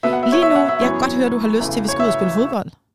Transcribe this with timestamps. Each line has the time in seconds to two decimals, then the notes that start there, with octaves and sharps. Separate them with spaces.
0.03 B2 B3 E5
0.13 F#5
0.23 E5
0.32 C#5
0.42 E5
0.56 F#5
0.68 E5
0.82 F#2 E3 B3 C#5
1.60 E2 C#3 E3 A3
1.88 C#5
2.00 E5